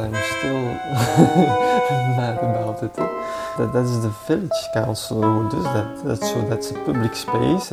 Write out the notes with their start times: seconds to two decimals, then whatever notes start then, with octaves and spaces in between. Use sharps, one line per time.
0.13 E4 C5
0.65 F#5
1.07 D#3
1.49 B4
2.36 F3
2.98 E5 C6
4.51 E5
5.22 E4
5.65 C#4
6.22 G#3
6.75 G4
6.94 A4
7.28 B3